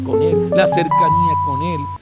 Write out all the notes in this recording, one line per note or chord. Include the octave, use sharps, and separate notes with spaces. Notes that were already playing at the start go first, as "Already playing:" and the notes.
Already playing: G2 C4
A4
F3 G#4
D5
D3 G#5
B5
F#2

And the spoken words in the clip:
con Él, la cercanía con Él.